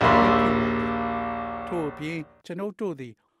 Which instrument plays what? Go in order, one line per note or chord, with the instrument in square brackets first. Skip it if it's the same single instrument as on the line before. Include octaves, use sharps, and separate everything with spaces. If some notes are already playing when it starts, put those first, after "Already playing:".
[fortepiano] A#1 D#2 A#3 E5 B5 C6